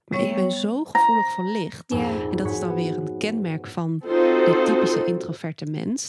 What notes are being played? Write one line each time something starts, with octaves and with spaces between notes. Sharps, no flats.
G3 B3 C#5 C#6
A#5
A#1 F2 G#2
G#2 F#4 C#5 B6
B3
C4 D#4 F4 F#4 A4 C5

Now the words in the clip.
Maar ik Ja. ben zo gevoelig voor licht. ja, En dat is dan weer een kenmerk van de typische introverte mens.